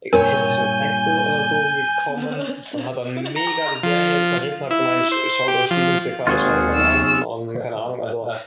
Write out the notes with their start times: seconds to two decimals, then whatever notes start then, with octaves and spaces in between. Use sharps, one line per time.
0.13 G2 A#2 A#4 C#5 G#5 G6
3.36 A#5
3.83 F3
4.71 E4
5.12 C5
5.48 G4
5.71 F3
6.27 G#1 D#2 F4 F#4 G#4
6.75 B1 E6